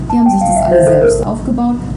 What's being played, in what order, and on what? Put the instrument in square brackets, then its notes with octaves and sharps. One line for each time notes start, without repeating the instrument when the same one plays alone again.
[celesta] A5
G5
F5
E5
C5
A4
A#4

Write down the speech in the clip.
Die haben sich das alle selbst aufgebaut.